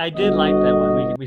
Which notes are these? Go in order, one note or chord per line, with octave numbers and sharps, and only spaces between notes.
G1 F#4 D#5